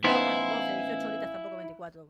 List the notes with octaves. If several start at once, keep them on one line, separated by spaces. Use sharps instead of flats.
A1 B3 D#4 E4 C5 F5 G#5